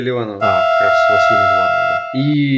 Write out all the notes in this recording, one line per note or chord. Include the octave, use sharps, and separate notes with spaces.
E5 F5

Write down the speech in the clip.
Ливанова. А, как раз Василия Ливанова, да. И